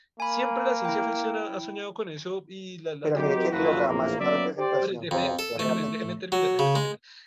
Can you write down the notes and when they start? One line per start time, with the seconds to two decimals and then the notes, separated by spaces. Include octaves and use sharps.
0.20 A#3 G#5 B5
0.85 E4 G5
3.14 F#3 C4 D#4 F#4 G4
3.51 F#2 F3 A#3 F4 F#4 B4
3.87 A#1 E2 A2 E3 A#3
4.19 F#3 A#3 B3 C#4 D5 E5
4.57 G4 C5 D5
5.11 F2
5.39 A4
5.59 A3
6.32 F#3
6.59 C#3
6.75 G#3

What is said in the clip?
Siempre la ciencia ficción ha, soñado con eso y la... Pero mire que el holograma es una representación déjeme, como usted déjeme, déjeme terminar, déjeme terminar.